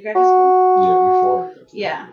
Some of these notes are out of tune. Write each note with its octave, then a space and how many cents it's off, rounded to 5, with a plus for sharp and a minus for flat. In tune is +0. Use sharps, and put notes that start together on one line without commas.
F#4 -5